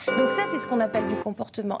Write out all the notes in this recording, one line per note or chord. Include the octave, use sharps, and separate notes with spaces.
D3 G3 C4 G4 C5
F2 C3 F3